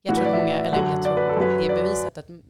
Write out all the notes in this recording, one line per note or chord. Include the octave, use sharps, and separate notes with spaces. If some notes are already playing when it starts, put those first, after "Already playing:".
A2 E3 F#4
B4
D5
E5
F#2 D3 F#3 F#5
D5
B4
A4
F#2 F#3 B4
D5